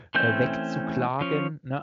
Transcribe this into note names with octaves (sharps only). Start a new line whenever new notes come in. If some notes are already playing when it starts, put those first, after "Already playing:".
E3 A3 C4 C#4 G6
F3 C#4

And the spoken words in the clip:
äh, wegzuklagen, ne?